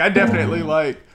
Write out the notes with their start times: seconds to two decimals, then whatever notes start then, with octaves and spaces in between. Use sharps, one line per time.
0.16 B3
0.22 A#3
0.27 G#2